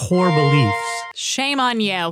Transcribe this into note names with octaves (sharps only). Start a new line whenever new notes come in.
A#4 F5 C6